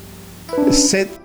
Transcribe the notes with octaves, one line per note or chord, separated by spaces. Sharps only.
C#4 D4 B4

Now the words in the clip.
sed